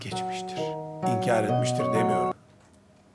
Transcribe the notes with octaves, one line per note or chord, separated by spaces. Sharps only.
F#3
D#3
F#3
B2 D#5
C#5
F#3
C#5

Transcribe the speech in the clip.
geçmiştir. İnkar etmiştir demiyorum.